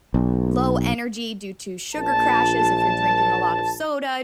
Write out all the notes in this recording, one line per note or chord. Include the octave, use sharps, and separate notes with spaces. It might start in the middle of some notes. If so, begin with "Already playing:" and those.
B1
A#1 A5